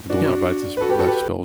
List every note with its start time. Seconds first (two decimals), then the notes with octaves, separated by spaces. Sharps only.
0.10 D4 F#4
0.77 B4
0.81 F#4 A4
0.90 G4 B4
0.99 F#4 A4
1.08 G4 B4